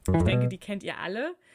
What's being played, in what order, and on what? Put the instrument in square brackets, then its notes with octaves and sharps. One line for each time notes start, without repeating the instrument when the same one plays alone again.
[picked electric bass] F#2
E3
F2
A2
B2